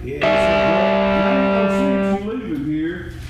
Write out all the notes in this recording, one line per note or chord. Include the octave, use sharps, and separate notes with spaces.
G3 E5